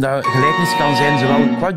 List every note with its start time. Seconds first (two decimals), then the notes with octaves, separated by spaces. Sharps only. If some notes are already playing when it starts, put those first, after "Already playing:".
0.24 A#2 D3 F#3 A#5 C#6
1.25 B2 A#3 C#4